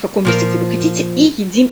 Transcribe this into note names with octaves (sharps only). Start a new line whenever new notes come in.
A#2 F3 A#4